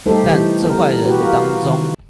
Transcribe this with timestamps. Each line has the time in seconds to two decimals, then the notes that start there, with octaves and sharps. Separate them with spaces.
0.06 G3 A3 D#4 G4 A4 C5
0.23 C3 E3
0.61 B3 A#4
1.04 F#4 G4 B4
1.21 F4 A#4
1.63 D#3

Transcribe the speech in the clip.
但这坏人当中